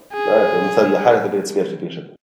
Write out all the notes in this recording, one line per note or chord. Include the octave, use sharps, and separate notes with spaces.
G#4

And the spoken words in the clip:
Да, это Нахар, это перед смертью пишет.